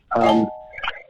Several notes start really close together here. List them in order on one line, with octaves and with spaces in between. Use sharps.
F#5 D#5 G#5 A5